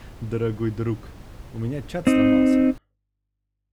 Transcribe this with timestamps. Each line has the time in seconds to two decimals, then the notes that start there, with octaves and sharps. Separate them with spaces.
2.07 C4 D#4